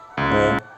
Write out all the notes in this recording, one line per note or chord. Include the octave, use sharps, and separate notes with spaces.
C#2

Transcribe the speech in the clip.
É,